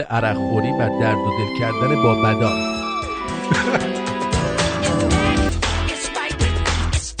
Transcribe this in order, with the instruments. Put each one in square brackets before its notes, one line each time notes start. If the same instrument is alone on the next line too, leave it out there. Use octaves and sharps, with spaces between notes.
[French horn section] E3 G3 C4 [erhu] A5
[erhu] B5
C6
[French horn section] F#3 A3 E4 A4 [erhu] D6
[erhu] E6
D6
[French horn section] G3 B3 F#4 C5 [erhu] B5
[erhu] F#5
B4
D5
[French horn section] A2 G3 B3 D4
[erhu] G4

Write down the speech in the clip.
عرق خوری و درد و دل کردن با بدان.